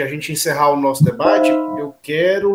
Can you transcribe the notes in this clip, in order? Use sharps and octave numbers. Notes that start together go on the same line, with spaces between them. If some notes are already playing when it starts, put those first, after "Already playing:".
D#4 C5 E5 F5 B5